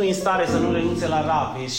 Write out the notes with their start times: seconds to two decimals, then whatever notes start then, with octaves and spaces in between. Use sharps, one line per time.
0.06 D5
0.21 C#5
0.34 B4
0.48 G1 F#2 D3 G3 A#3 B3 A#4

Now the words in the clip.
în stare să nu renunțe la Rabis